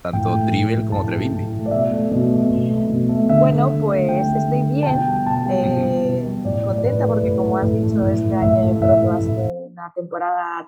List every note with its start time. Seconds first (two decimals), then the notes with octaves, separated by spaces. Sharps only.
0.13 A2 G5
0.33 A3
0.52 A2
0.73 A3
0.92 A2 A5
1.12 A3
1.32 A2
1.52 A3
1.66 D5
1.71 B2 E5
1.91 A3
2.11 B2
2.31 A3
2.51 B2
2.70 A3
2.89 B2
3.09 A3
3.29 D3 E5
3.49 A3
3.69 D3
3.88 A3
4.08 D3 G5
4.27 A3
4.48 D3
4.67 A3
4.83 A5
4.86 B2 G5
5.07 G3
5.26 B2 A5
5.45 G3 G5
5.65 B2
5.85 G3
6.05 B2
6.25 G3
6.45 A2 D5
6.64 A3
6.78 D5
6.84 A2 B4
7.04 A3
7.23 A2 B4
7.43 A3
7.62 A2
7.82 A3
8.02 A2
8.23 A3
8.42 A2 E5
8.62 A3
8.81 A2 E5
9.01 A3
9.20 A2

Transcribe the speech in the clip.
tanto Trivel como Trevindi. Bueno, pues estoy bien, contenta porque como has dicho, este año yo creo que va a ser una temporada